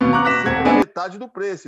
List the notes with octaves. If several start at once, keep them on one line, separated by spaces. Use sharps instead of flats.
D#2 B2 B3
A#5 C#6 D6 F#6
F#6 A#6 B6 E7
D#1 C4 F#5 G#6
G#3 B3 D4 G#5